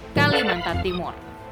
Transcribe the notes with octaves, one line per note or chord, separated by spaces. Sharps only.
A2 D#3 F#3
A4 B4 D5 F5 F#5 A5
F5 B5
F2 F5
D#6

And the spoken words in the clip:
Kalimantan Timur.